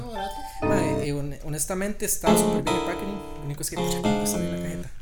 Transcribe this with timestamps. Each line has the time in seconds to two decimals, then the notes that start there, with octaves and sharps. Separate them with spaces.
0.16 G5 A5
0.62 G2 C3 D#4 A4 D#5
2.27 C#3 F3 G#3 A3 D4
2.67 D3 E4 A#4 D#6
3.77 C#3 F3
4.04 G#2 D4 F5
4.34 F2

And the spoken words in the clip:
No, barato. Mae, eh, hon- honestamente está súper bien el packaging. Lo único es que, pucha, ¿cómo puedes abrir la cajeta?